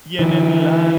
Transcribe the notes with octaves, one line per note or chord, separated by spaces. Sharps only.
D3 E3